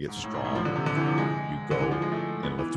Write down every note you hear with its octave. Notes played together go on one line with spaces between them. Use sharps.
G#2
A2
G#2
A2
F3
D3
C3
D3
E3
F3
G#3
D3
E3
F3
G#3
A3
B3
E3